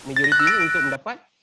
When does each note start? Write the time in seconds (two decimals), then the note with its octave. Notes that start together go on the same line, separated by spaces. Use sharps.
0.16 A6
0.24 A#6
0.32 F#6
0.40 E6
0.47 D7